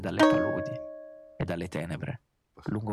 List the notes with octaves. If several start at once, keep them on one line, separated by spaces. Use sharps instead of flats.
D#4 C#5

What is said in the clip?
dalle paludi e dalle tenebre, lungo